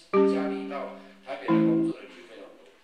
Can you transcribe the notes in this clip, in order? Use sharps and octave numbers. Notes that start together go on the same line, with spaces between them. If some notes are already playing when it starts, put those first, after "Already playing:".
G3 C#4 G4
E3 A3 C#4 E4